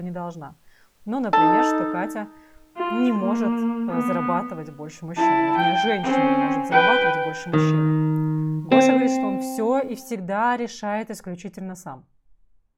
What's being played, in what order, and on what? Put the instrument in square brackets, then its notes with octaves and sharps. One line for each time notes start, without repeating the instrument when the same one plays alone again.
[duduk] D#4 [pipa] A4
[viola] F4
A#3
B3
[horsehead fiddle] E4 A5
G5
C4 C#4
B4 G5
[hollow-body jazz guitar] D#3
C4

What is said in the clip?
не должна. Ну, например, что Катя не может зарабатывать больше мужчины, вернее, женщина не может зарабатывать больше мужчины. Гоша говорит, что он все и всегда решает исключительно сам.